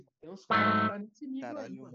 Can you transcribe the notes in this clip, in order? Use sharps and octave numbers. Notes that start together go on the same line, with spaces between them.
G#2 F#3 A3